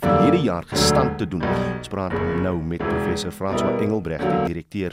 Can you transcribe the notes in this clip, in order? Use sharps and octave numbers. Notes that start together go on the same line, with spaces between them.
F#2 D3 G3 A#3 D4
E1 D2 D3 F#3
B1 B2 G3
F#1 E2 C#3
E1 E2 C#3 E3
B2 G3 B3 E4 A#4
E2 D3 F#3 A#3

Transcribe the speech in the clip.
verlede jaar gestand te doen. Ons praat nou met professor François Engelbrecht, die direkteur